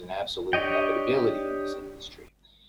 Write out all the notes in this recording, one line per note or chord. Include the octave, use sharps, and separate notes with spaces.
D4 G4 C#5 D#5 G5